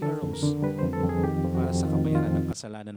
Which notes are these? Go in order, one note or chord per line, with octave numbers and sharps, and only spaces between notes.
D3 A4
F2
A#4
D3
G3 B4
F2 C5
A4
F2
G#4
D#3 G4
F2
F#4
F2
D#3 F4
D#3
F4
F2